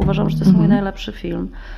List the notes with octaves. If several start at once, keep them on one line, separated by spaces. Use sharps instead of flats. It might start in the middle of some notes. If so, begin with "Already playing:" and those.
D#3 A#3